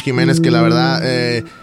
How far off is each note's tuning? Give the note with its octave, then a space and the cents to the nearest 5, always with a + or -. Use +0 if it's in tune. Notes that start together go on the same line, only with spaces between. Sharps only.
E3 +0